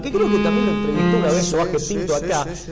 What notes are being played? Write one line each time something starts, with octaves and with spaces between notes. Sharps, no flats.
G#3
F3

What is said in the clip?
que creo que también lo entrevistó una vez o Soaje Pinto acá.